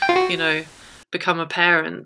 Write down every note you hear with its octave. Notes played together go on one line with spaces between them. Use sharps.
G5
F4
F#4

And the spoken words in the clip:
you know, become a parent.